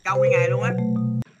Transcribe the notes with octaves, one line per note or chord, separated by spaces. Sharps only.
C3
C5
B2 B4
B2
F#3
A3
B2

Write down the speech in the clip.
câu nguyên ngày luôn á.